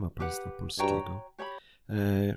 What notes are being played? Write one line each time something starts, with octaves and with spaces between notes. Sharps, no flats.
G4 B4 F#5
G2 F#4 C#5 G5 A#5
G4 C#5 G5 B5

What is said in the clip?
ma państwa polskiego. E,